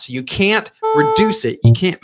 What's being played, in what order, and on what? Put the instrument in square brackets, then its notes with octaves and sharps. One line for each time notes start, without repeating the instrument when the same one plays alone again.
[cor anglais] A4
[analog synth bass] A#2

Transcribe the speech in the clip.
So you can't reduce it. You can't